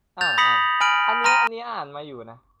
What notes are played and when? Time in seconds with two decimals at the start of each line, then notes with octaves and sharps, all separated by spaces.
0.21 G6 A6 F7
0.38 B5 D#6 A#6 B6 C#7 F#7
0.81 G#5 B5 F6 D7 F#7
1.24 A#5 C6 F6 A#6 D#7